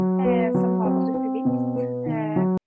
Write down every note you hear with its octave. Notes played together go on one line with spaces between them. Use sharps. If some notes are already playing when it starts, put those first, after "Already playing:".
Already playing: F#3
B3
F#3
C4
C4
B2
B3
D#3
F#3